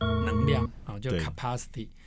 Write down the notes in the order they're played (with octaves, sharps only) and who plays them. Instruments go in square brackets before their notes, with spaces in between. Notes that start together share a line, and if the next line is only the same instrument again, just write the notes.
[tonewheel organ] E2 A2 A3 A#4 C#6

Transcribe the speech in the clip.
能量啊，就 capacity。